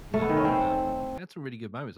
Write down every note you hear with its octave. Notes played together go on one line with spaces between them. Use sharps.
A3
B3
D#3
C#4
C4